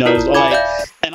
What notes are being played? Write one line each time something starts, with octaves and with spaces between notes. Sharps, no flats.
E4 F4 A#4 D5
G#5 B5 D6 G#6
D5 E5 F5 G6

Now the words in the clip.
know, like, and